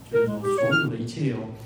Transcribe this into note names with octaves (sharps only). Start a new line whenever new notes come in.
A#4
G#3
G4
C#5
F6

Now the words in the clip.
就是说，所有的一切哦，